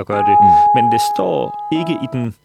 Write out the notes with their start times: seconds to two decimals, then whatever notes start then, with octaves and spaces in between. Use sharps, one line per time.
0.12 G#4
1.75 E4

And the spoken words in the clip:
at gøre det. Mm. Men det står ikke i den